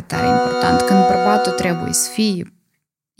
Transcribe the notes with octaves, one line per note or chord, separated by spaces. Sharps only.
B3 F#4 F#5 F6